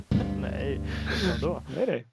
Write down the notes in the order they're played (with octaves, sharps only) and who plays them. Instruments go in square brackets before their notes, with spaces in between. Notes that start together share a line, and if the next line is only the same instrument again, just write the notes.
[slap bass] D2 G2 C3 G3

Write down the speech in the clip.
Nej, vadå? Nej, nej.